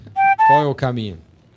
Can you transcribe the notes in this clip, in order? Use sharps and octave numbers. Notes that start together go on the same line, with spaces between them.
G5
A5